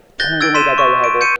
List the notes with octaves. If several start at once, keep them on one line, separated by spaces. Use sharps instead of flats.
F#6 G6 A6 A#6 G7
E6 G#6 A6 D7
C6 B6 D#7 E7
C#6
D7
G6 C#7 D#7